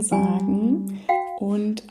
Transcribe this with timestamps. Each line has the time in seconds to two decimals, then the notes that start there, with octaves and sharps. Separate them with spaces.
0.12 G3 G#5
1.09 F#4 F5 G5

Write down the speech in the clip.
sagen und